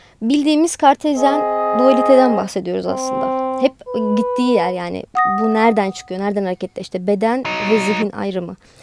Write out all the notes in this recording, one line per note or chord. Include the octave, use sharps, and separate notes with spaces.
C4 G#4 D#5
C4
B4
F#5 D#6 A#6
F#3 D#4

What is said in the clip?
Bildiğimiz kartezyen dualiteden bahsediyoruz aslında. Hep gittiği yer yani bu nereden çıkıyor, nereden hareketle işte beden ve zihin ayrımı.